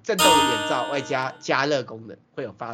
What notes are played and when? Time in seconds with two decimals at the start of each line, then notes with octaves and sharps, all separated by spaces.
0.19 D4 D#4 A#4 D#5